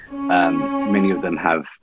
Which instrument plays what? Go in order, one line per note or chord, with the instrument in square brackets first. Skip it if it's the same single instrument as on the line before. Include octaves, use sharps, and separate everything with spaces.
[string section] C#4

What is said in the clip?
um, many of them have